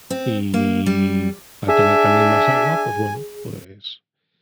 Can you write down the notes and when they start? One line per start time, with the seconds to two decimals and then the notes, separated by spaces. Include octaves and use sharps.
0.10 C4
0.54 A#3
0.86 G3
1.69 D4 G#4 E5 G#5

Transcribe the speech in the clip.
y al tener también más agua, pues bueno, pues